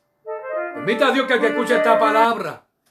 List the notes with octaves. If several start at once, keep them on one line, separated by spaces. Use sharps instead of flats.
A4 D#5
C5
D#5
F4
D4 D5
A4
C5
C5
D4
A4
D4 D#5
C5
D4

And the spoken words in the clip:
Permita a Dios que el que escuche esta palabra,